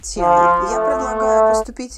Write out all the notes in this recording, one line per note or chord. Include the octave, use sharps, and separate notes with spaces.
F3
A3